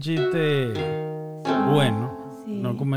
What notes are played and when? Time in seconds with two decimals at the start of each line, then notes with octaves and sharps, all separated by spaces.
0.17 F#4 E5
0.75 D#3 F5
1.45 A3 C4 C#4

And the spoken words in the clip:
chiste. Sí, bueno, sí. no como